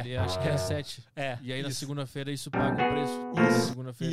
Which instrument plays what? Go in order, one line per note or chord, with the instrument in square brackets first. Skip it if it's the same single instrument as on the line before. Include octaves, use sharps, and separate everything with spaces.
[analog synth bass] F#2
[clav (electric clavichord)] B1 F#2 G3
B3 F#4 G#4
B2 F3 A3 A#3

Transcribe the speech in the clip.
Ele acha que é, É. 7. É. E aí na isso. segunda-feira isso paga um preço. Isso. Na segunda-feira.